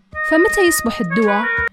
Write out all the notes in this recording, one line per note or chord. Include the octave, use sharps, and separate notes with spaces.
D#5
C#5
B4
A#4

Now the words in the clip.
فمتى يصبح الدواء